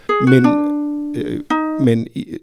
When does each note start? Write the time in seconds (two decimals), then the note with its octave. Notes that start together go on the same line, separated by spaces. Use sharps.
0.09 G#4
0.27 F#4
0.44 D4
1.50 D#4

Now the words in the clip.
Men, uh, men